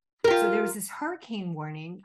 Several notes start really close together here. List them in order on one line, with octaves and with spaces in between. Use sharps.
A#4 G4 F4